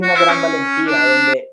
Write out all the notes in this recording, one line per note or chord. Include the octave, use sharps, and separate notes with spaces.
F#4
E4
C#4
D4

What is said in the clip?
una gran valentía, donde,